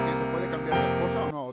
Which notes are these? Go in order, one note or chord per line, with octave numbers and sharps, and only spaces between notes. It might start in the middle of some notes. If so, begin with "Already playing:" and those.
Already playing: C2 C3 A#3 A#5
F2 C3 A#3 G5